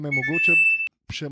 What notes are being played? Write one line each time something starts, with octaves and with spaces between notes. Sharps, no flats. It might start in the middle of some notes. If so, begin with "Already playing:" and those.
C#7
A6
E7